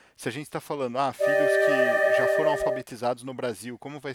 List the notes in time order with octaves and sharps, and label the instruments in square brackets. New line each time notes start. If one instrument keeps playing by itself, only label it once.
[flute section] G4 D5 D#5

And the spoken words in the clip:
Se a gente está falando, ah, filhos que já foram alfabetizados no Brasil, como vai